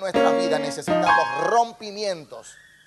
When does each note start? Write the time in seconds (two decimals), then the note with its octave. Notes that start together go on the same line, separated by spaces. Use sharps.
0.14 A#3 C#4
0.87 F3 D#4
1.06 G#5 A#5 C6 C#6 G6 G#6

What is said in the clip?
nuestras vidas necesitamos rompimientos.